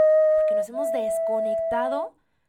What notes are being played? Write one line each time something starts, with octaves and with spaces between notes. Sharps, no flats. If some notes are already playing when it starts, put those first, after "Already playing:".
Already playing: D#5
E5